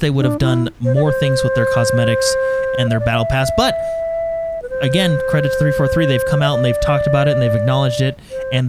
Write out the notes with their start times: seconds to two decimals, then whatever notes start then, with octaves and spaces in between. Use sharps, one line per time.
0.18 D4
0.40 E4
0.85 C5
0.95 D5
1.05 C5
2.89 E5
2.99 D5
3.11 E5
4.62 B4
4.70 C5
6.41 E5
6.50 D5
8.31 C5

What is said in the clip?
they would have done more things with their cosmetics and their battle pass, but. Again, credit to 343. They've come out and they've talked about it and they've acknowledged it. And